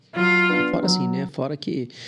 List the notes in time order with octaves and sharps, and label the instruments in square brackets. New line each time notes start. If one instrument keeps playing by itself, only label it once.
[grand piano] F#3 [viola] F4
[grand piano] B3 D4
F#3